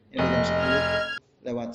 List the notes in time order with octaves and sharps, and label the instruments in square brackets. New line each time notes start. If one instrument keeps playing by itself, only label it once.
[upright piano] F1 [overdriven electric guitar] D#5
[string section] F6 G#6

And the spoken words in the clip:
Ini udah jam 10 lewat